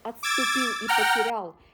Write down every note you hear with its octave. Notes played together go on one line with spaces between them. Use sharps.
D6 E6 G#6 A6
F#5 G5 A#5 F6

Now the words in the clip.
отступил и потерял,